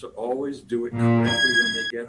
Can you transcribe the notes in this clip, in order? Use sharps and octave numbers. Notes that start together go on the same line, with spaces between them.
A#2
G#6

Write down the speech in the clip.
to always do it correctly when they get